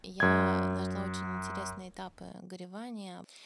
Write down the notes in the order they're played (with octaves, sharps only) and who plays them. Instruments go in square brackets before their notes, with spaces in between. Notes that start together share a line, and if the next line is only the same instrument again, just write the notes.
[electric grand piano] F#2 G#6